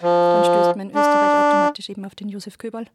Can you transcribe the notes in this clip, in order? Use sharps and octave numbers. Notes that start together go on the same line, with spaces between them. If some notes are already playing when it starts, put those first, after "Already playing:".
F3
D4